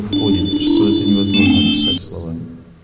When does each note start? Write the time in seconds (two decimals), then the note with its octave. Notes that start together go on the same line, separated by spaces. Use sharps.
0.13 D4
0.35 D4
0.57 D4
0.67 E4
0.77 D4
1.34 A3
1.46 C4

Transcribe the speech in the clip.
входит, что это невозможно описать словами.